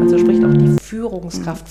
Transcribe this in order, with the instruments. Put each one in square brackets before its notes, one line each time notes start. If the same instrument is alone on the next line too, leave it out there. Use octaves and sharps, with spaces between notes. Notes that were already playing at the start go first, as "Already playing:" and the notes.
Already playing: [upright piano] F3 [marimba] A#3
[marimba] A3
D3